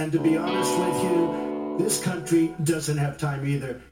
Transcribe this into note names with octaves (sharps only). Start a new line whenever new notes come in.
D2
F#4 B4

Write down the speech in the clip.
And to be honest with you, this country doesn't have time either.